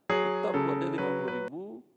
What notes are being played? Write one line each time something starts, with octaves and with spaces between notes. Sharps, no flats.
F#3 G#4
C#3 A4
F#3 B4
B4